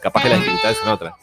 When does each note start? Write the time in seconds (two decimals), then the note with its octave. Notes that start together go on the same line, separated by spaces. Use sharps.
0.17 C#4
0.25 D#4
0.32 F#3
0.40 G#4
0.48 A4